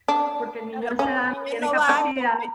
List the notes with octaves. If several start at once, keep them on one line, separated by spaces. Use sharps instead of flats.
D4
C#4
D4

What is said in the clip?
porque el niño no se da, no tiene capacidad.